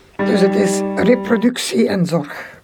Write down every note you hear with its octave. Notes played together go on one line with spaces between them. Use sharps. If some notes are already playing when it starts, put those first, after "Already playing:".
G3 D#4
G4 D5 G5
D#4
G4 D5 G5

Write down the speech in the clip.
Dus het is reproductie en zorg.